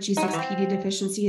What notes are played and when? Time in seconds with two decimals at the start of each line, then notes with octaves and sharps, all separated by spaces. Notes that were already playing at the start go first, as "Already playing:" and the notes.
0.17 D#4
0.22 F#3
0.28 D#4
0.33 E3
0.39 C4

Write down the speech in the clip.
G6PD deficiency